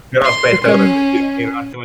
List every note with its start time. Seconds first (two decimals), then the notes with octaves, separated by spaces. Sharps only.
0.24 C6
0.64 C#4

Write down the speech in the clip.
Però aspetta, Cercando- un attimo